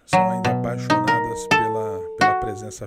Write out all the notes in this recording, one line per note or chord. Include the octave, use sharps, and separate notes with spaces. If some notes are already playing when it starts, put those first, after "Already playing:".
F#3
B2
D#4
A#4
A4
F#4